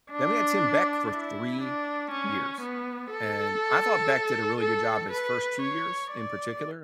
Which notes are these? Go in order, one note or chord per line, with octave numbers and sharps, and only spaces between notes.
D4
E4
D4
C#4
B3
A4
A4
B4
C#5
D5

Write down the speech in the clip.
Then we had Tim Beck for three years. And I thought Beck did a really good job his first two years in particular.